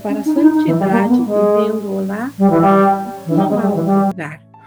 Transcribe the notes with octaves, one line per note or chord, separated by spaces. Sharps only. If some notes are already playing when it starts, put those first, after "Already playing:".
C#4
D#4
E4
D#4
D#4
E3
G3
A#3
B3
G#3
G3
E3
G3
E3
G3
G#3
G3
E3
G3